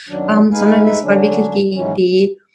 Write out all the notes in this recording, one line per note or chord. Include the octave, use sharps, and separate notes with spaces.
F#2 B2 D#3 F#3 D4
G#3 D#4 B4 F5 G#5
G#3 D#4 B4 E5
D3 F#3 C#4 D4
G#2 B2 D#3 E3 F#3 C#4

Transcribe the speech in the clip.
ähm, sondern es war wirklich die Idee